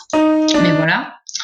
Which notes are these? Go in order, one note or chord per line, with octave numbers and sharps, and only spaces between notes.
D#4
D4